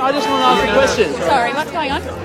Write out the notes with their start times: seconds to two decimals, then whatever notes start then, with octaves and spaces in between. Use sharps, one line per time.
0.17 A4